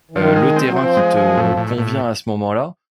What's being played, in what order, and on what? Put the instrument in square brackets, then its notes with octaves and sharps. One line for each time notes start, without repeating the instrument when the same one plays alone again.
[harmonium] E3
[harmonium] D#3 [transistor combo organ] F3
[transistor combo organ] G#3
C4
[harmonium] F#3
[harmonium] F3 [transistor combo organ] C4
[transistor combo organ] G#3
G#3
A2
A2
A2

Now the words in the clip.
euh, le terrain qui te convient à ce moment-là,